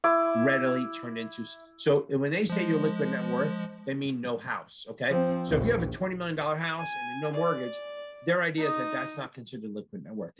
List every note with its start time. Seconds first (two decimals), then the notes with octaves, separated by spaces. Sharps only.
0.04 E4 D6
2.50 F3 G#3
5.09 F3 C4
5.47 A#1 D#2
6.78 G#5
7.33 D5
8.58 D#4 D#6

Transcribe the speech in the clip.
readily turned into. So when they say your liquid net worth, they mean no house. Okay. So if you have a $20 million house and a no mortgage, their idea is that that's not considered liquid net worth.